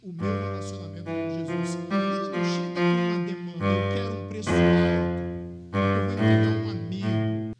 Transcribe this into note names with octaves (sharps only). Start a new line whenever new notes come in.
G2
E3
F3
G3
F3
F3
G2
F2
G2
A2
A2